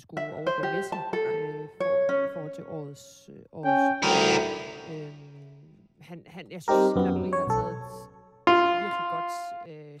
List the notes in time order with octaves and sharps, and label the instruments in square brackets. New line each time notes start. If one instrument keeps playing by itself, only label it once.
[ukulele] E5
C5
G4
A5
A4
C#5
C#4
[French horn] C#4 [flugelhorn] G5
[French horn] D2 [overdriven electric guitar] E4 A#4 [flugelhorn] G5
[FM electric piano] G3 C4 D#4 G4 A#4
F#2 B3
F#3
C#5
B1 A4
[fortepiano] F4